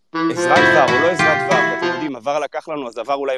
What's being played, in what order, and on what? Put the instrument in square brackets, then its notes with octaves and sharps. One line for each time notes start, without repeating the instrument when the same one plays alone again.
[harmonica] E3
F3
[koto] E4 F#4
E4 F#4
F4 G4
E4 F#4
[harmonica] F3